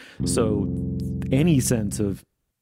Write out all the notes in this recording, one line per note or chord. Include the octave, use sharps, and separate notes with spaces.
C2 F2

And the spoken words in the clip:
So any sense of